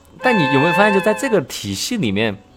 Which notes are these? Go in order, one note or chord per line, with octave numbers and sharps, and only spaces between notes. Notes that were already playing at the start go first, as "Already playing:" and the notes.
C5 A5